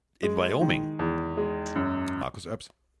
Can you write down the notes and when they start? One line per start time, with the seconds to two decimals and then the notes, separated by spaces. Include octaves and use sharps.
0.23 G#3
0.61 D#3
0.99 E2
1.37 G#3
1.76 F#2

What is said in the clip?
in Wyoming. Markus Erbs.